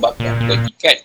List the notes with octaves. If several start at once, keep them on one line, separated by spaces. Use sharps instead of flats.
A#2
A#2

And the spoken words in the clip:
bakar. Kau etikat